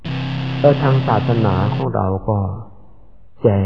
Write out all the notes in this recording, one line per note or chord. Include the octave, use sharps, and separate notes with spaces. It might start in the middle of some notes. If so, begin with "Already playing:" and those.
C3 E3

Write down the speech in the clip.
เออทางศาสนาของเราก็แจ